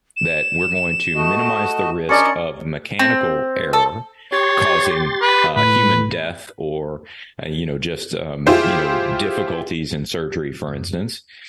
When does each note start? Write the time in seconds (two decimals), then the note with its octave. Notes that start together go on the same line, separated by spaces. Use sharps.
0.16 E7
1.15 A3 F#4 D#5
2.09 C#4 D4 A#4 D5 D#5 C#7
2.99 C4
3.73 A4
4.32 G4 C#5 C6 A6
5.22 B4
5.56 A2 B4
8.46 E4 F4 G4 G#4 C5 F5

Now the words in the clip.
that we're going to minimize the risk of mechanical error causing uh, human death or uh, you know just um, you know difficulties in surgery for instance.